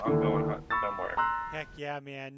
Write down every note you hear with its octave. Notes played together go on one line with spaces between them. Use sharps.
D#2 D3 E4
B5 C#6 E6 A6
A#5 C6 E6 F#6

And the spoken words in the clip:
I'm going hunt somewhere. Heck yeah, man!